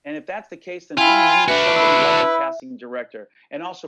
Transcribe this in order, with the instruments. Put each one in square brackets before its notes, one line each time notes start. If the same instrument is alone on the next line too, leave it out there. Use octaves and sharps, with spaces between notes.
[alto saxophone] E4 [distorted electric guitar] F4 [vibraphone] G5 B5 [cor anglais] G#5
[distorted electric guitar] D4 F#4 [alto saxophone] B4 [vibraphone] E5
[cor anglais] E4